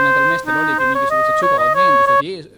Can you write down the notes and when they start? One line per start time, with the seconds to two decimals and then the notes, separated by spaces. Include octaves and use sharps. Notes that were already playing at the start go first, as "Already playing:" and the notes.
Already playing: C5
0.47 D#4
0.79 C5
0.95 C#5
1.10 D#5
1.42 C#5
1.58 D#5
1.75 C#5
2.07 C#5